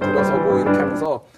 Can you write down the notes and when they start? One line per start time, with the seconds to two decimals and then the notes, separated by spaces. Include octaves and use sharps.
0.01 G2 C5
0.18 G3
0.34 E3
0.50 G2
0.66 G2 D4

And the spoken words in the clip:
들어서고 이렇게 하면서